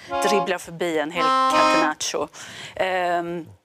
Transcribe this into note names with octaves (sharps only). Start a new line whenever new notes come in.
C#4 F4
C4
C4 D#4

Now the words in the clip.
dribbla förbi en hel catenaccio. Eh,